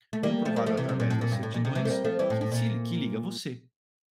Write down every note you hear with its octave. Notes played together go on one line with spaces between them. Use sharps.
A3
G3 A#3
F3 A3
G3 A#3
F3 A3
C3 E3
C3
A#2
A2
A#2
G2
A2
A#2
C3
C3 E3
A3
G3 A#3
F3 A3
E3 G3
A2
A2
A#2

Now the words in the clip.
comprovado através das certidões, que, se, que liga você.